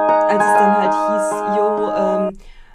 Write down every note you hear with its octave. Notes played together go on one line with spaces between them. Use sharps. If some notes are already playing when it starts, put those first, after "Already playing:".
Already playing: G#3 D#4 G#5
F#5 A#5
G#3 G#5
A#5
F5 G#5
D#4
G#3
D#4